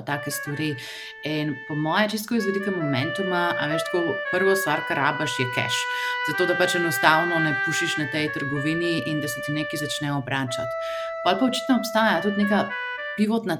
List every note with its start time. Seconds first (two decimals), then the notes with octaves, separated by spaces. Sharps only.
0.10 D5
0.31 C#5
0.46 G4
0.52 A4
2.38 C#5
2.60 D5
2.80 E5
3.01 D5
3.70 E5
3.84 D5
4.25 C#5
4.67 B4
6.33 G4
8.00 A4
8.28 C#5
8.55 D5
8.82 D5
10.48 E5
12.15 D5
12.42 C#5
12.70 B4
12.98 D5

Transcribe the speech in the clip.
take stvari. In po mojem, čisto iz vidika momentuma, a veš, tako prvo stvar, kar rabaš, je cash. Zato, da pač enostavno ne pušiš na tej trgovini in da se ti nekaj začne obračati. Pa pa očitno obstaja tudi neka pivotna